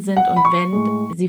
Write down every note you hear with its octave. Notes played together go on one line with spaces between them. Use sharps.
F#5
B5
C#6
A2 G#3